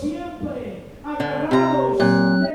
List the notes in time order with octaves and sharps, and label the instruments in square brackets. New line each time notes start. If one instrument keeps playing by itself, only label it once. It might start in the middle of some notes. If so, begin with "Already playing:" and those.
[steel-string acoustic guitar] D3
C3 A#5
[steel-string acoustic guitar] A#2 [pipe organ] F#3 C4 F#6